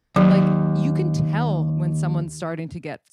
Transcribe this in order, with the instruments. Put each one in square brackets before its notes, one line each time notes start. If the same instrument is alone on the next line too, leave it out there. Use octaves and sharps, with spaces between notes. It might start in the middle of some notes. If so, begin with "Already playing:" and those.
[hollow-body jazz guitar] D#2 [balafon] F#3